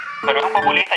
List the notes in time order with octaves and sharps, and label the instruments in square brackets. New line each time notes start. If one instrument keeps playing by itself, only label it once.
[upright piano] A3 F6
A6
D4 G6